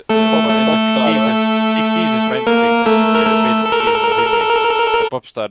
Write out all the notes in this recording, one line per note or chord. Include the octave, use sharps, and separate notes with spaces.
A3 A4
A3 A4
A#3 A#4
A3 A4
A#4
A3 A4
A4
A#4
A4
A#4
A4
A#4
A4
A#4
A4
A#4
A4
A#4
A4
A#4
A4
A#4
A4
A#4